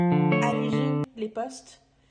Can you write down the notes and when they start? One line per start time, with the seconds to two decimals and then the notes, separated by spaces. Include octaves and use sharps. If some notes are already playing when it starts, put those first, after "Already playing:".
Already playing: F3
0.12 D3
0.32 A3 C#5
0.52 D3
0.73 D3